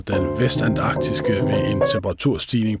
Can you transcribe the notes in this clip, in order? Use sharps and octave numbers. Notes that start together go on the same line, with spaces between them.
D2 C5
C3 D#3
D2 C5
B4
C3 D#3
C5
C#5